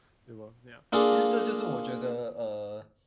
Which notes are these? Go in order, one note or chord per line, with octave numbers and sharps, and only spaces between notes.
A#3 D4 F4 G#4 A4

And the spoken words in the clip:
对不？这样，其实这就是我觉得呃。